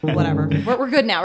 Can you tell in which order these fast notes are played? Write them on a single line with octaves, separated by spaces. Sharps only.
D#3 D3 G2 G#3 C#4